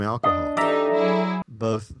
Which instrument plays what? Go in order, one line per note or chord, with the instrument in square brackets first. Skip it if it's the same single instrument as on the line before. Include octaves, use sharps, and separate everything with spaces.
[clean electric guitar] D4 D#5
[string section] E3 D#4 [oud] G4 A4 [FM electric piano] D5 E5 A#5
[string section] F#3 E4 G#4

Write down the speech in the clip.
alcohol, both